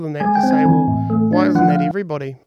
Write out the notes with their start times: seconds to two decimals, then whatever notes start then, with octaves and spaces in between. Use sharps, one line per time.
0.20 G#3 G#5
0.35 G5
0.43 C4
0.51 G#5
0.65 E3
0.88 A2
1.10 A3
1.33 D4
1.55 F3 F#5
1.70 F5